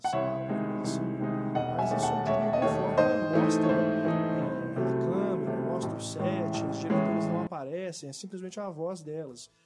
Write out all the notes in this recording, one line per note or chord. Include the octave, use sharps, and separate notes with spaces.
F#5
C2 C#5 E5
C3 D#3 G#3 D#4
C2
C3 D#3 G#3 D#4
E1 D#5 F#5
E5 G#5
D#2 D#3 A3
F#5 A5
E1 C#5 E5
D#5
D#2 D#3 A3 C#5
G#2 C5 D#5
E3 A3 D#4
C#5
G#2 C5
E3 A3 D#4
C2
C3 F#3 A3
C2
C3 F#3 A3
A1
A2 E3 G#3 C#4
A1
A2 E3 G#3 C#4